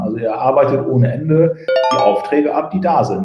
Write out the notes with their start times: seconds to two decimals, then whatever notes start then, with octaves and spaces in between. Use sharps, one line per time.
1.68 C5
1.76 E5
1.84 A5
1.91 D6
1.99 G#5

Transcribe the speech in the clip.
Also er arbeitet ohne Ende die Aufträge ab, die da sind.